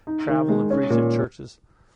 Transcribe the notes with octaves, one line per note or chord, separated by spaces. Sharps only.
D#4
D#3
G#3
C#4
A#2